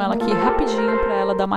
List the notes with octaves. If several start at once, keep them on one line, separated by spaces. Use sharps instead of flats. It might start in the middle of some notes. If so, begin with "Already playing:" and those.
Already playing: A3 A#3
A#3
F4 A4
A4 C5
G4 A#4
C5
A#4
A4 C5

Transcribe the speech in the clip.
ela aqui rapidinho para ela dar uma